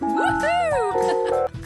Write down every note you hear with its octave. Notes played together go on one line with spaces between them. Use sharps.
C#4 E4 G#5
A5 E6 F#6
F#5 A#5 B5 A#6
F#4 A#4 C5 A5
B4 C5 D5 F#5 G5 E6